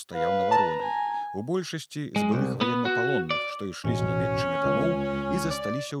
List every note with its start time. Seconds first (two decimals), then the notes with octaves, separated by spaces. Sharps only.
0.15 B4 F5
0.51 A5 A#5
0.82 G#5
2.16 G#3
2.34 C2
2.61 B3
2.85 F#4
3.31 D5
3.84 A1 E2 B2 C#4
4.65 C#2
5.50 D5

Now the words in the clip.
стаяў на вароней у большасці з былых ваеннапалонных што ішлі з нямметчыны дамоў і засталіся